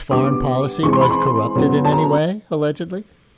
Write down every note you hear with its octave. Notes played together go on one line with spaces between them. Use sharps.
D3 G3 B3 D6
E3 G#3 C4 C#6
C6
B5
C6
C#3 F#3 B3
A5
A#5